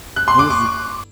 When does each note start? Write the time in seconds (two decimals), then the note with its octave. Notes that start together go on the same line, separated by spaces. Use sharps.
0.16 F#6
0.28 C6
0.39 D6
0.50 C#6